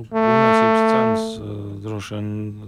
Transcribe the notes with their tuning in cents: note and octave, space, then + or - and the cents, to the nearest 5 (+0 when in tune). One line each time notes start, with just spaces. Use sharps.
A3 +20